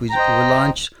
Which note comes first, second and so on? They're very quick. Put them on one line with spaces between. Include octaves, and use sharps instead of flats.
A#5 G5 C5 D#5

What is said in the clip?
We we launched,